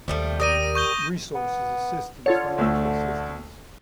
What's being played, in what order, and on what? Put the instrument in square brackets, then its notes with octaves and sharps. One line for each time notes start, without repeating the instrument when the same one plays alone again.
[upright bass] D#2 [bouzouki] F3 G3 A3
[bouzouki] G4 A#4 D5 [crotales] D#6 A#6 D#7
[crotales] C#6 G6 G7
[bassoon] B3
[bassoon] D3 [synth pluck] F4 A4 C#5
[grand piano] D2 A3 E6